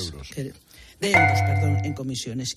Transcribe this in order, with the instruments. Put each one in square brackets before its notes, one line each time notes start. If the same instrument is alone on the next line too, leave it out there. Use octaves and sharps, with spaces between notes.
[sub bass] G2 [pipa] F5 F#5 [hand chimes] C7